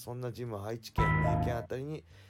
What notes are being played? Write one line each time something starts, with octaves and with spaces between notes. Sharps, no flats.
G#1 D#2 A#2 B5 E6 B6
D#5 F5 A5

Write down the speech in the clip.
そんなジムは愛知県、三重県あたりに